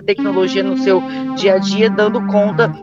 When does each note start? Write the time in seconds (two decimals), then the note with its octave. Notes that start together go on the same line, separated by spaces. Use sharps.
0.18 C#4
0.44 C4
1.40 G#3
1.48 G3
2.52 D#3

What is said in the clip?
a tecnologia no seu dia a dia, dando conta